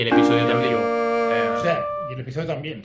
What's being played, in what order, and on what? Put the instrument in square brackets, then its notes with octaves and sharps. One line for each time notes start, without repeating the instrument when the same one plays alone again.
[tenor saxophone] A#3 [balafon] C#4 D4 F4 [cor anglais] D5